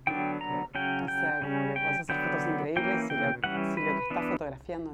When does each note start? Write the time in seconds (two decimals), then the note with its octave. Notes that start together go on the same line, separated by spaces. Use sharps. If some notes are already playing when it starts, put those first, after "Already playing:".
0.07 D3 F#3 B3 D4 G5
0.41 A#5
0.75 C#3 F#3 C#4 G5
1.08 G5
1.41 C#3 G3 C#4
1.76 G5
2.09 D3 F#3 B3 D4 G5
2.76 E3 A#3 C#4 G5
3.10 G5
3.44 E3 G3 C#4 F#5
3.77 B4
4.10 E3 B3 D4